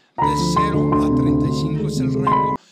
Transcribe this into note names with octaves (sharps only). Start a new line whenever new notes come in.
A#5
D2 B5
F3
D2 C6
D2
D2 C6
C3
D2
D2
D#3
G#3
C3
G#3
C6
B5